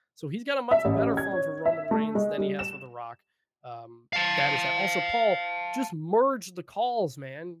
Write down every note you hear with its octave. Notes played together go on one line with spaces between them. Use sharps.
E5
A1
G#6
C#5
E5
A3
G#3
G3
E7
F5 A5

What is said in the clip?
So he's got a much better phone for Roman Reigns than he has for The Rock. Um, that is that. Also, Paul, just merge the calls, man.